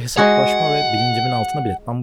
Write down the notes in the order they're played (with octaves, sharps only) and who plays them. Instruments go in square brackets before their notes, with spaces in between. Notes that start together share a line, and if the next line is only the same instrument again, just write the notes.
[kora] G#3 F#4 G#4 [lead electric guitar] F#5